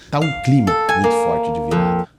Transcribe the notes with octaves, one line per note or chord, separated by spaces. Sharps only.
F5
A4
G#5
A#3
F2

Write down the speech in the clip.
Tá um clima muito forte de virada.